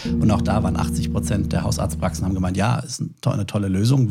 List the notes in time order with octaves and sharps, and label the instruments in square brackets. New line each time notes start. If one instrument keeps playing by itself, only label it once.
[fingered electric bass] D#2 F3 A#3